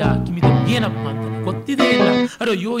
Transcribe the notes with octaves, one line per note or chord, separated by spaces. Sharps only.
B1 G#3
C2 A2 G3 B3
B3 F4 D5 E5
G#3 G4 C#5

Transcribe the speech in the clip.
ಕಿಮಿದಂ ಏನಪ್ಪ ಅಂತಾನೆ. ಗೊತ್ತಿದೆ ಇಲ್ಲ. ಅಯ್ಯೋ,